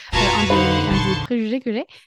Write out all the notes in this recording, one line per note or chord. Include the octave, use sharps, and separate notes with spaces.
F2 A#2 F4 F#4 B4 A5 A#5 G#6
D3 D#4 B4 C5 F5 F#5
A#1 E2 A5 C6 C#6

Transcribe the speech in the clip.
euh, un, des, un des préjugés que j'ai.